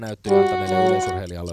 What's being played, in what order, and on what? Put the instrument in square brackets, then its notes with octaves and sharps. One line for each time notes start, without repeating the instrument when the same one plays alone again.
[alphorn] G3 [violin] F#4
[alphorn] F#3 [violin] F#4